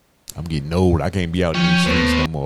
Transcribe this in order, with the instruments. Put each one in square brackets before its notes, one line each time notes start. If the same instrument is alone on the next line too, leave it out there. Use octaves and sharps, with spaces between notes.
[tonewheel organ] F3 G5 [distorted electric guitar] C#4 C#5
[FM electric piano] D#2 B3 [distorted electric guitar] A2 [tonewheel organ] C5